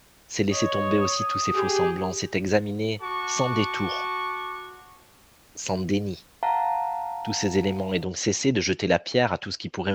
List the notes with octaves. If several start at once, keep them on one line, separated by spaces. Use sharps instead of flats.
C#5 D#5
D#6
G4 G#4
F#4 A5 C#6 D6
F5 F#5 A5 A#5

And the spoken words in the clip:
c'est laisser tomber aussi tous ces faux semblants, c'est examiner sans détour, sans déni, tous ces éléments, et donc cesser de jeter la pierre à tout ce qui pourrait